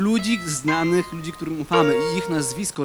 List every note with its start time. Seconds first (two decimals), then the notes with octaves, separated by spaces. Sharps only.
0.18 E5
0.68 D#5 C6
1.73 A#4 C#5 F5